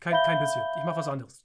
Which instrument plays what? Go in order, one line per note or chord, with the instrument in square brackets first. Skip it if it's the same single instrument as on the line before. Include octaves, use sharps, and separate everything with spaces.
[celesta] E5 F5 B5 G6 G7